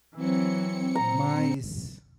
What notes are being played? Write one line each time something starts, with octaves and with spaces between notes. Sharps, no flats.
E3 F#3 C4 C#7
A#2 A#5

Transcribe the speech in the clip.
Mas,